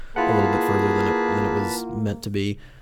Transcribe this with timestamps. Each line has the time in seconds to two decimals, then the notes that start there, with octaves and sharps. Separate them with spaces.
0.16 A#3 E4 F4 G#4 B4 F#5 A5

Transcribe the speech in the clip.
a little bit further than it than it was meant to be.